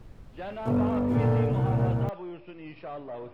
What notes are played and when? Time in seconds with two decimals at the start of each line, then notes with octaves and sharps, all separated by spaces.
0.66 G1
1.10 A#2 D3
1.51 C2 A#2